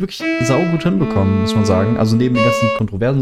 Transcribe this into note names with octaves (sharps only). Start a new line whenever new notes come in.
E4
A3
C#5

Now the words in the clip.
wirklich saugut hinbekommen, muss man sagen. Also neben den ganzen Kontroversen,